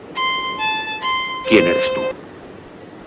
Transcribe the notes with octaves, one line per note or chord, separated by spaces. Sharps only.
C6
A5
C6
C5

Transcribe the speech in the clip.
¿Quién eres tú?